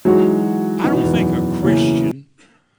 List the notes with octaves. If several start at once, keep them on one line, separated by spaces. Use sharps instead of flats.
E3 F#3 G#3 D#4 F#4
D#3 E3 B3 D#4
B2
E2
F#2
C#3 E3 A#3 C#4 E4